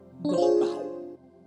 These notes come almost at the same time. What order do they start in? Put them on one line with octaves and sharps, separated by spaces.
D4 C#5 C5 F4 G#4